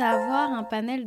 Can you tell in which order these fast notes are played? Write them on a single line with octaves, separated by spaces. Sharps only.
A5 A#5 F5 C5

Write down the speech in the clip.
à avoir un panel